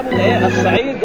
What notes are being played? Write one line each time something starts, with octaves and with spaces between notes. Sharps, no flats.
G#2 F#3 B3 B5
A5
G#5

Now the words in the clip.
بد إيه الصعيد